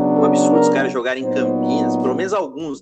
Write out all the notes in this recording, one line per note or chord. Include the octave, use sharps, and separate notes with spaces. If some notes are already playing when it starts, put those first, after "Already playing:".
Already playing: C#3 F#3 B3 D4
A4
A#4
A#2 F#3 B3 D#4 C5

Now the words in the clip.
um absurdo os caras jogarem em Campinas, pelo menos alguns